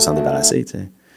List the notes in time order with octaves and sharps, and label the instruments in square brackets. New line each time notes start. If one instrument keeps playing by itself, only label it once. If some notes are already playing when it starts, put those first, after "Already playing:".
Already playing: [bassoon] A3 [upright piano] F#4 A4
[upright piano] D4 F#4